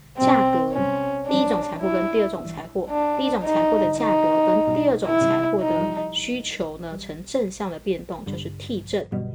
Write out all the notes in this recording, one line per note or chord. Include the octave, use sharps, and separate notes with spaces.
C4
C#4
D4
E4
D4
D#4
D#4
E4
D#4